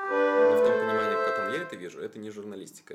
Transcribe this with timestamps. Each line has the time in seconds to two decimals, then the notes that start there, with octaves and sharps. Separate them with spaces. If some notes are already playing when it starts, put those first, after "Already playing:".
Already playing: G4
0.10 D4 B4
0.36 A3
0.62 A4 C5
0.87 E5
1.14 C5